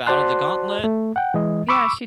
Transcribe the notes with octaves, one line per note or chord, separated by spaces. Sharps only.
F#4 C5 D5 A5 C6 F#6
A3
F#5 G5
E3 G#3 D#5
B5 C#6 D6 E6